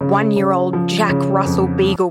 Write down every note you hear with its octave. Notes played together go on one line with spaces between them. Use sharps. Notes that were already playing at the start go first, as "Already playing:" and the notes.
C#3
C#3
F3
C#3
F2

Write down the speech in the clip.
one year old Jack Russell Beagle